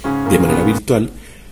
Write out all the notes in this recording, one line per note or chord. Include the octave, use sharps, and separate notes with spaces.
G#2 C#3 C#4
A#2 D#3 A#3
B2 D#3 B3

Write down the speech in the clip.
de manera virtual,